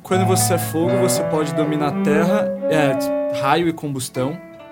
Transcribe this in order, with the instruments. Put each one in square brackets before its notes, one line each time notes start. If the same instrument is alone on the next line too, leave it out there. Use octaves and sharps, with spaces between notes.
[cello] A2 [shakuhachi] F#5
[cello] B2 [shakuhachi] D5
[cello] E3
[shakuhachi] E5
G4
F#4
[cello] G3 [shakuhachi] G4
[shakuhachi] A4
C#5
[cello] C#4 [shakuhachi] C#5
[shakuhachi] E5
D5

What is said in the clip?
Quando você é fogo, você pode dominar terra, é, raio e combustão.